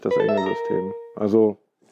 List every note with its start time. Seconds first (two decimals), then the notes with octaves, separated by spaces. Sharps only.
0.11 B4
0.20 A4
0.29 E5
0.37 A#5
0.46 A#4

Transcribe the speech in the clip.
das Engelsystem. Also